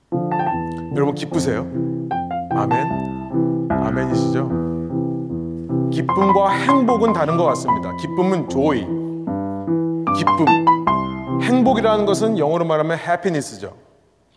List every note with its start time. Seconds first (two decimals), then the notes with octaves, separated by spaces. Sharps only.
0.12 D3 F3
0.31 A5
0.39 G5
0.47 E2 A5
0.91 D3 F3
1.32 F2
1.71 C3 E3
2.11 F2 G5
2.31 F5
2.50 C3 E3 G5
2.71 A5
2.90 C2
3.30 C3 E3
3.70 C2
4.10 C3 E3
4.50 E2
4.89 C3 E3
5.30 E2
5.69 C3 E3
6.09 F2 C6
6.21 C6
6.29 B5
6.49 C3 E3 B5
6.69 C6
6.89 F2 C6
7.08 C6
7.28 C3 E3 D6
7.48 C6
7.68 F2 B5
8.08 E3
8.48 F2
8.88 E3
9.27 G2
9.67 E3
10.07 G2 D6
10.27 C6
10.47 E3 A5
10.67 B5
10.87 C2 C6
11.27 C3 E3
11.66 C2
12.06 C3 E3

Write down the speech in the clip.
여러분 기쁘세요? 아멘. 아멘이시죠? 기쁨과 행복은 다른 것 같습니다. 기쁨은 joy, 기쁨. 행복이라는 것은 영어로 말하면 happiness죠.